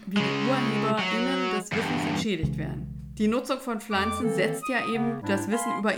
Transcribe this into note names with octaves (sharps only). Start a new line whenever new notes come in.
C#3 G#3
F#3
E2 G2
B1 C#3 E3 G#3
F2 G#3 D6
D#3 E3 A#3 C4 A4
D#6
C#3 A#3 B3
G#2 G3 G#3 D4 E4
F5 G#5 B5 C6